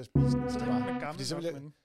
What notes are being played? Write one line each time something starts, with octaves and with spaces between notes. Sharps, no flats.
C#2 B3